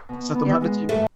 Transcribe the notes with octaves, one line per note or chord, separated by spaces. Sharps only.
B2
B3
G#3
A3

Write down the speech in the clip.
Så att de Ja. hade typ